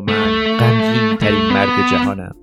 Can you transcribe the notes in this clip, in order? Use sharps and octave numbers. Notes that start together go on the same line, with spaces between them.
A3
A3
B3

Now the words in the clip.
من غمگین ترین مرد جهانم.